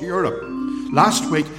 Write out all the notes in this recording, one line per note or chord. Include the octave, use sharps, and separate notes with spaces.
A#4
G4
F4
C4
D4
C4
A#3
C4
D4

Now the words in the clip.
Europe. Last week,